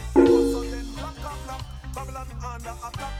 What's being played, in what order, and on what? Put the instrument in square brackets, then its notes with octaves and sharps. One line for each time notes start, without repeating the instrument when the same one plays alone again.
[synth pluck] C#4 F4 A#4